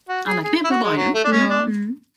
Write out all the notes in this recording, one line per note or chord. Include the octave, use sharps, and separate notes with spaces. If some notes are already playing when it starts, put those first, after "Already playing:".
F#4
G#4
G#4
E4
F#4
G#3
F#3
A3
D4
C#4
D4